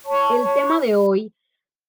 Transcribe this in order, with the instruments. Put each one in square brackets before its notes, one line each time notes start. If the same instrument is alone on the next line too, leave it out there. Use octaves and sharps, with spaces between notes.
[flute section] C#5 A5 C#6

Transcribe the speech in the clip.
el tema de hoy